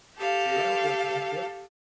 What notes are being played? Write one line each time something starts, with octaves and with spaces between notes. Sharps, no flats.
G4 A4 F5